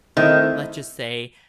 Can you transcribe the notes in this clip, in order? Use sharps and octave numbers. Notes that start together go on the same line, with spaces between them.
D#3 A3 C4 E4